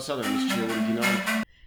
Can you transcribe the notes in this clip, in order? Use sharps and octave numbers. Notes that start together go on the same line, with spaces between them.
C4
G3
A3
G3
A3